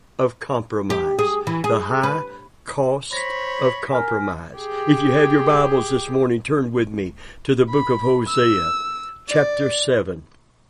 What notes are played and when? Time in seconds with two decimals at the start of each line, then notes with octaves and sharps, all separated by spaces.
0.90 G4
1.19 G#4
1.47 E3
1.64 G#4
2.03 B4
3.13 C5 C#5 B5 A#6 B6
3.92 A#4 G#5 F6
4.58 G4 G#4
7.70 B5
8.27 E6
9.29 D5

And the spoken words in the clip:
of compromise. The high cost of compromise. If you have your Bibles this morning, turn with me to the book of Hosea, chapter 7.